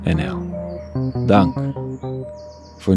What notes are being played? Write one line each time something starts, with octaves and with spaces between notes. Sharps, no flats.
F3
F#3
F3
C3
B2
C3
C#3
C3
C3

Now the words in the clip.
Dank. Voor